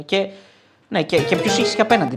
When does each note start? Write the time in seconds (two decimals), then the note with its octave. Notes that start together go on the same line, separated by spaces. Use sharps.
1.17 C#3 A#4
1.34 E4 B4
1.48 G3 A#4
1.60 G#4
1.90 G4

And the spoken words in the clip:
Και, ναι, και, και ποιου έχεις και απέναντι.